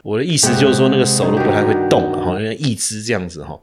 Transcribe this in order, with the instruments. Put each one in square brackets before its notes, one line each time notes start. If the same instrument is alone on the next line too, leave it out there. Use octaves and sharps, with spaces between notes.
[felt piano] C3 G#3 [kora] G4 F#5
[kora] G2 D#4
[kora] D#3 G4 [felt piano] F#4